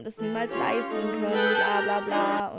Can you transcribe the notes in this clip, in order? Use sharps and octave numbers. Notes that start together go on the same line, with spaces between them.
E3 A4
C#4 F4 G4 C#5
A3 D#4
G#4 A4 B4 F#5 G5 A5
G4 A#4
F3 D4 D#4 G#4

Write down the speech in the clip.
mir das niemals leisten können, bla bla bla